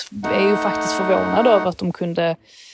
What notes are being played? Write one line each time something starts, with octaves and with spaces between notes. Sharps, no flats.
A3 D#4 F#5